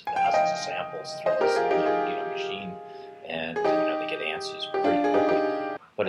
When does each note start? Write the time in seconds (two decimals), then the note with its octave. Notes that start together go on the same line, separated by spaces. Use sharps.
0.07 G#5
0.16 G5
0.25 F5
0.34 D#5 G5
1.26 C5 D#5
1.41 G4 A#4
1.56 F4 G#4
1.71 D#4 G4
1.86 F4 G#4
3.56 G#4
3.64 D#4 G4
4.74 G4
4.84 D4 F4
5.04 G#4
5.14 D#4 G4
5.29 D#4 G4